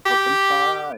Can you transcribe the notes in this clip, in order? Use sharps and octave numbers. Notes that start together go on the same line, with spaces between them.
G4